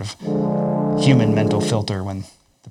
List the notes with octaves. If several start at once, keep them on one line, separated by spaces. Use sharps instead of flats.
D3 F3 G#3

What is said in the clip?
of human mental filter when the